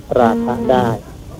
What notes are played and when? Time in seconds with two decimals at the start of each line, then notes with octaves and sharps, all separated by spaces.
0.21 A#3
0.55 A#3
0.64 A3
0.74 G3
0.82 A#2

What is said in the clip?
ราคะได้